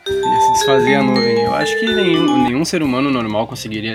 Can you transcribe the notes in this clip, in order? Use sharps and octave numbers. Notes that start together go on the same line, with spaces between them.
G4
A5
A5
G#4
G#3
A#4
G#5
A4
F#4
D4
G#5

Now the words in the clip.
Ia se desfazer a nuvem. Eu acho que nenhum, nenhum ser humano normal conseguiria.